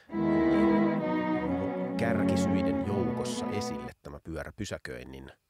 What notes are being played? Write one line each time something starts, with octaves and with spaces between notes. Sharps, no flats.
D#2 D#3 G#3 B3 E4
B2 F#3 B3 D#4
C#4
F#2 C#3 F#3 A3 C#4
B2 A3 B3
B3